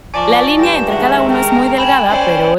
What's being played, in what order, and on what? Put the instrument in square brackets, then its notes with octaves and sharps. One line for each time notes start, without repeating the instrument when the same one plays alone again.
[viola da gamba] F3 [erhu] D5 [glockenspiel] G#5 A5 C#6
[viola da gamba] G2 [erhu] G5 [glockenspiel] A#6 E7
[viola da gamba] D#3 G#3 [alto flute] E5 [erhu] F#5 [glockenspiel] C#6
[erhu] A#4 [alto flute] G5
[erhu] G#5 [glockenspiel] B5 E7 F#7
[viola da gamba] C#4 C5 D5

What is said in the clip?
La línea entre cada uno es muy delgada, pero